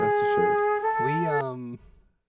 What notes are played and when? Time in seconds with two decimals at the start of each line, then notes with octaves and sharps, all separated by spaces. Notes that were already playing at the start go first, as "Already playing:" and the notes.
Already playing: G#4
0.82 A4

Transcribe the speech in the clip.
Rest assured. We um,